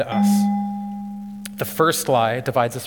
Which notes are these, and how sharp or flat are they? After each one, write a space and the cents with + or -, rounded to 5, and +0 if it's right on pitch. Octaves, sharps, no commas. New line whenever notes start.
G#3 -45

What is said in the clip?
us. The first lie divides us